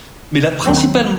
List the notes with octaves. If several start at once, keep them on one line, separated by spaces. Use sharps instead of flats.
D#2 D#3 F#3 C4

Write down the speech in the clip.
Mais la principale